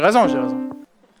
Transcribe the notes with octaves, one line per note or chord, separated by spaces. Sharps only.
C4 D4